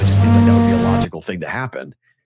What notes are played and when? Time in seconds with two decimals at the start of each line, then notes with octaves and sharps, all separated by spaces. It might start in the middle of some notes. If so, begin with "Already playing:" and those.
Already playing: G#1 G2
0.19 A#3
0.73 F#1 F2 C#3